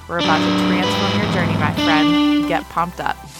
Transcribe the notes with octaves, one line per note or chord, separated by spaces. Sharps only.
F#3 D4
G#2 B4
E2 G#2
D4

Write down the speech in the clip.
We're about to transform your journey, my friend. Get pumped up.